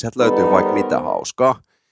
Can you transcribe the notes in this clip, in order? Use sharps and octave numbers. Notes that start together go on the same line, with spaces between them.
D#3 G3 B3 D#4 A4 B4
A#4 C5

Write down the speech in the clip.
Sieltä löytyy vaikka mitä hauskaa.